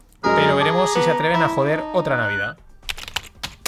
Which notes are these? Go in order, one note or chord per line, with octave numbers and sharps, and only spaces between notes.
F#2 F#3 G#3 G#4 A#4
A5 A#5 D6 G#6
B3
E4
D#4
F#6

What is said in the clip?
Pero veremos si se atreven a joder otra Navidad.